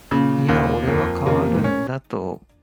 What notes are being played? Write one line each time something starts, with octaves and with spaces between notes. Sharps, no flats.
A#2 C#3
D#2
F2 A#3
C#3 A#3
C3
A#2
G#2
C#4